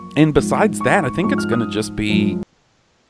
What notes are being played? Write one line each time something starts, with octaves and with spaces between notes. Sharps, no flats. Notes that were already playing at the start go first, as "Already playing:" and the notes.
Already playing: F#2 F3 A#3 C#6
G#2 F3 G#3
C#6
C#6
G#2 F3 G#3 C#6
F6
D#6
F#2 F3 G#3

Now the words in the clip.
and besides that, I think it's going to just be